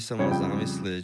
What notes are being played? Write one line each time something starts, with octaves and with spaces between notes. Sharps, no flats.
F2 C#3 G3 C#5
G5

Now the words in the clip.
sa mal zamyslieť,